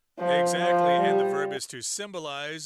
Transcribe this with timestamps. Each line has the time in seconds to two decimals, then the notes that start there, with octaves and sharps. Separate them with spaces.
0.19 F3
0.58 F3
0.97 G3